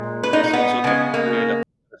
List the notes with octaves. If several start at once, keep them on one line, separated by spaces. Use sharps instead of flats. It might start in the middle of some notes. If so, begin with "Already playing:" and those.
Already playing: A#2 G#3
B4
D#4
D#4
B3
C#3 G#3
A#3